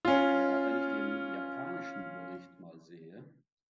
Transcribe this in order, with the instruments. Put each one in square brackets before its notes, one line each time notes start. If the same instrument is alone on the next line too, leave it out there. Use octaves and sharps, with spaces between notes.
[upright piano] C#4 F4